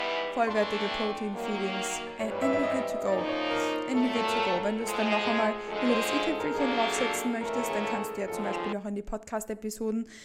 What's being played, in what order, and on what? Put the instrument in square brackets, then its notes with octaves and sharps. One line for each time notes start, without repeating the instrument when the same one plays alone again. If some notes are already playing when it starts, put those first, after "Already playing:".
Already playing: [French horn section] G#2 E3 G3 B3 E4
[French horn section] E3 A3 D4 [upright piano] C6
[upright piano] G5
[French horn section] D#3 F#3 A#3
[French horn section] G#2 E3 G3 C4 [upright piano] C#5
[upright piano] B4
E5
E5
D#5
[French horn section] C#3 F3 A#3 D#4 [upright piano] D5
[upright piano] C#5
A#4
[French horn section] A#2 F#3 A3 [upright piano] A4
[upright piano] A4
A#4
A4
[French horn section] A2 F3 G#3 [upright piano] A4
[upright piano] G#4
[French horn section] F2 D3 F3 G#3 [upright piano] A4
[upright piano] C5
G#4
A4
A#4
[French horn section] F2 D3 F#3 A#3 D4 [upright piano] G#4
[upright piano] A4
[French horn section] D#2 C#3 E3 A3 C#4 [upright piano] A#4
[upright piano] A4
G#4
A4
[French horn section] D#2 C#3 F3 [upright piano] A4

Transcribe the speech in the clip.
vollwertige Protein-Feedings and, and we're good to go. and we good to go. Wenn du es dann noch einmal, wenn du das i-Tüpfelchen draufsetzen möchtest, dann kannst du ja zum Beispiel auch in die Podcast-Episoden